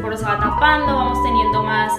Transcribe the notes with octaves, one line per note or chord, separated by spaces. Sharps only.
E6
D#6
D#6
A#5
B5
B5
B5
A#5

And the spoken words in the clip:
poro se va tapando, vamos teniendo más